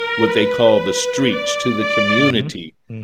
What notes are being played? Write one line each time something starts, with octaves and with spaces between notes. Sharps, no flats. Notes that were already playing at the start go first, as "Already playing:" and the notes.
Already playing: A#4
B4
D5
D5